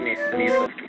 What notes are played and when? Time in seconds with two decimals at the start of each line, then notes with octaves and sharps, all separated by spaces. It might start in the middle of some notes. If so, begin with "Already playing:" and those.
Already playing: E4
0.17 D5
0.33 B3
0.48 C5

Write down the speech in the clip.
месяца медицинские.